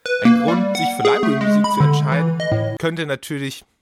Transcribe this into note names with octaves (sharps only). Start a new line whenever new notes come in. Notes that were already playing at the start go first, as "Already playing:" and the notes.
B4
A#3
G3
F#5
G#4
A3
G#3
B5
D3
E3
D#5
A2